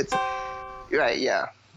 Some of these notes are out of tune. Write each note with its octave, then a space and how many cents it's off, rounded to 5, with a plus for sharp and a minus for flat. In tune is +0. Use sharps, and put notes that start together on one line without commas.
G4 -30 C5 +0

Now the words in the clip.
it's right, yeah.